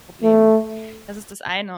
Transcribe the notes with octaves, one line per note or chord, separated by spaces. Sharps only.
A3